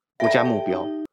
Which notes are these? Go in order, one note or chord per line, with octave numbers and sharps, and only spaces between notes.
A4 D5 E5 G5 A5
G4 G5
D#4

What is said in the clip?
国家目标。